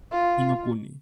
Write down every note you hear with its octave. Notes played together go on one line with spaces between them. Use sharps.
F4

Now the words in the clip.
Inokuni.